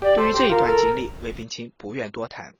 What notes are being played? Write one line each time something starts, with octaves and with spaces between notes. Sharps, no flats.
G4 D5
A4 C5
G4 C5
F4 A#4
A4 A#4